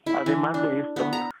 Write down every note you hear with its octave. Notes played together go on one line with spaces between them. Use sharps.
E4
E3
D4
B3
A#5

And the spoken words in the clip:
Además de esto,